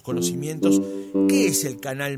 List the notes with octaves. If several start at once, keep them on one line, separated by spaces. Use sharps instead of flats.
F2
G2
G2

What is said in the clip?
conocimientos, ¿qué es el canal